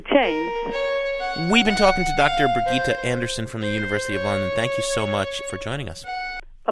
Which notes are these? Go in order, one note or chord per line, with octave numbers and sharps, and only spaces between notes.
A#4
C#5
F#5
F#5
F5
C5
C5
C#5
F#5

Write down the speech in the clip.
change. We've been talking to Dr. Brigitte Andersen from the University of London. Thank you so much for joining us. Bye